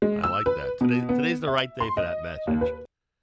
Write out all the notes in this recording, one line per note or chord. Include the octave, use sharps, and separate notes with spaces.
G#3
E6
B4
B2
B3
E5
C6
D#5
D#2
B4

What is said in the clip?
I like that. Today, today's the right day for that message.